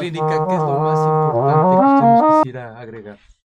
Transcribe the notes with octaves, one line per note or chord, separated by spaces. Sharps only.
D#3
F#3
D#3
C#3
D#3
A#2
C#3
D#3
F#3
C#4
A#3
D#4